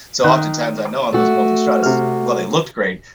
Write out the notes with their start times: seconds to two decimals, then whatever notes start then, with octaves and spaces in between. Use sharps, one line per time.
0.24 D#3 F#6
1.13 A3 F#4
1.83 C3 F6